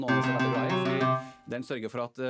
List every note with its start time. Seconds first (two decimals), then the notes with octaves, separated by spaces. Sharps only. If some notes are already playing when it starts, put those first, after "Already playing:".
0.08 C3
0.23 C3
0.39 C3
0.54 C3
0.70 F#3
0.85 C3
1.01 C3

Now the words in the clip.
noen av oss er veldig glad i. fordi Den sørger for at